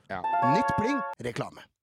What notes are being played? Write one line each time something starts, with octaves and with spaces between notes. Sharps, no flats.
A5
F5
C#5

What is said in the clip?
Ja. Nytt pling, reklame.